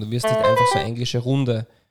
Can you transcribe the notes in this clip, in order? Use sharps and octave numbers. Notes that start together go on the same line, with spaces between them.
A3
C5
B4
G4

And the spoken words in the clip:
Du wirst nicht einfach so englische Runde